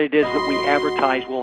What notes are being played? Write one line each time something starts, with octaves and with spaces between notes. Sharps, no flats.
D#1 F#4 D#5 B5 C6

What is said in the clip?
it is that we advertise will